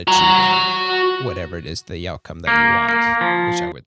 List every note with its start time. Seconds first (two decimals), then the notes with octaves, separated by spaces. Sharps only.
0.08 F#4 A#5
2.47 A#3
2.89 A#3
3.21 F3